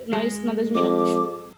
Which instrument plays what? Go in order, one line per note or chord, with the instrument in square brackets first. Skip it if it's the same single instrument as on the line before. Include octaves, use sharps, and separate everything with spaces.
[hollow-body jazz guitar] G#3
[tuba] F2 [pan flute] D6